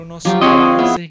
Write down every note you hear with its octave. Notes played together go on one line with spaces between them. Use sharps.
F3 F#3 F4 G4
C4 F4 G#4 C#5 D#5
B3 E4 G#4